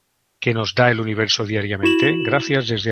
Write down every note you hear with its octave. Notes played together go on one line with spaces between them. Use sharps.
E4 F#4 E7 F#7